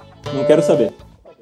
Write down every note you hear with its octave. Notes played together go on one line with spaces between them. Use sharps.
D3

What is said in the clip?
Não quero saber.